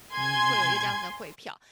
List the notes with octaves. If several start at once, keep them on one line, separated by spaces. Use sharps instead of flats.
G#5 C6 G#6